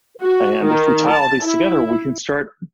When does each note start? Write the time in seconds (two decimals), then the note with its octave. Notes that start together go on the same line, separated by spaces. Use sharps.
0.23 F#4
0.64 D#3
1.09 A5
1.45 E4